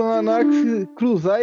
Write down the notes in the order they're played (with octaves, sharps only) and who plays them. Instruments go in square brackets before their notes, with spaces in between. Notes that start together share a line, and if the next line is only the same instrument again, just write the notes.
[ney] E4
E4
D4